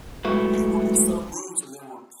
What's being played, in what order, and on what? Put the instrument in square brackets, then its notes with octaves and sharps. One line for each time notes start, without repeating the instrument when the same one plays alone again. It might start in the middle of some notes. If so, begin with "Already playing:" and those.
[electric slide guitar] F#3 G#3 A3 E4 F#4 B4